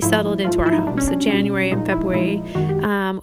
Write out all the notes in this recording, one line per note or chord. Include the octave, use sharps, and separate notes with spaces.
G#2 F3 A3 E4
G#2 F3 A3 F4
E4
D#4
B2 G3 D4
C#4
D4
B2 G3
A#2 F3 G#3 D#4
E4
A#2 F3 G#3 E4
F#2 D#3 G#3 F#4
G4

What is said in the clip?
settled into our home. So, January and February, um,